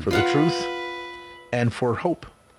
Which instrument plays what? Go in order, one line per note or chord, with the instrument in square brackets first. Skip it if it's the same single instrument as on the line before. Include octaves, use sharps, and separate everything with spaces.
[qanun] F4 F5 F#5 [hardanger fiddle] B4